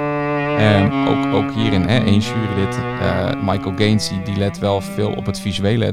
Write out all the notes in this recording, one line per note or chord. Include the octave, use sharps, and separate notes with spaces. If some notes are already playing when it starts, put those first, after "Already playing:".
Already playing: D3
C#3
C#3
A2
B2
C#3
E3
G3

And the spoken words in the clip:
Ehm, ook, ook hierin één jurylid, eh, Michael Gaines, die, let wel veel op het visuele.